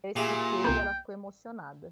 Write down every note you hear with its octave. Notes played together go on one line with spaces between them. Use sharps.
A#2 E4 G4 G#4
C2 A#3 B3 G5